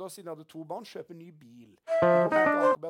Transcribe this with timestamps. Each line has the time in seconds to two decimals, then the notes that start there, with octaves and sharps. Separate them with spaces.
1.89 E5
2.02 F3
2.32 D#4 D#5 F#5
2.46 D4
2.61 C5